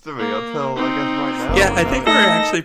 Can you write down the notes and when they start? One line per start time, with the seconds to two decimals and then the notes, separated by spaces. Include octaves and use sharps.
0.19 A#3
0.76 C4 D#4
1.49 F#1 A#3
2.07 A3 D#4 A4 A#6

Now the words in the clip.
to me until I guess right now. yeah, I now think it- were actually